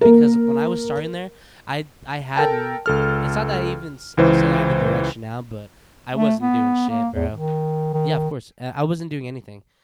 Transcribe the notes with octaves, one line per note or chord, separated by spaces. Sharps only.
A#3 A#4
A4 A#4 G5 A5
C#2 A4 F6
C#2 E3 C5
A3
B3
A#3
E2
D#3
D#3